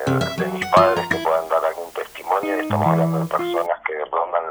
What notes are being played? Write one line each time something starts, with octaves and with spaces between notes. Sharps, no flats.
C3
E5
F#3
F#5
F4
A#5
E4
D#4
G#2
E3
F4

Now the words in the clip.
de, mis padres que puedan dar algún testimonio y estamos hablando de personas que rondan